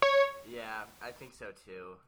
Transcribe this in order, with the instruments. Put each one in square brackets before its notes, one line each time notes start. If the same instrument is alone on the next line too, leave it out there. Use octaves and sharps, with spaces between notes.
[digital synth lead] C#5